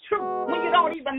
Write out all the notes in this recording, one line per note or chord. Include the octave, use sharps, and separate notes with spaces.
B2 G#3 B3 F#4
A#4